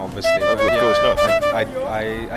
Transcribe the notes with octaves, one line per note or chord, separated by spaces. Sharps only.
E5
D5
C#5
E5
D5
D5
E5
D5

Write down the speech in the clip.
obviously. Of- but of yeah, course I, not, I. I, I,